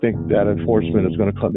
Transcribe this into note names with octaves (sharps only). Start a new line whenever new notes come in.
G1 E2 C#3 A#3